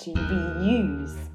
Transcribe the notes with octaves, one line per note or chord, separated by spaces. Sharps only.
D#2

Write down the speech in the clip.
to reuse